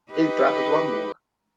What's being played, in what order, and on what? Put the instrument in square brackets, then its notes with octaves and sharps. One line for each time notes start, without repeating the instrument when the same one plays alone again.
[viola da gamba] D#4 G4 B4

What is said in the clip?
ele trata do amor.